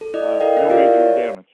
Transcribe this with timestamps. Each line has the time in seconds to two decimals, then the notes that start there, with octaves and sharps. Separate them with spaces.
0.01 A4
0.14 E4 D5 D#5
0.40 A4 A#4 D#5 F5 G5
0.57 E4 E5
0.70 F4 G4 A#4 D5 F5
1.00 C#5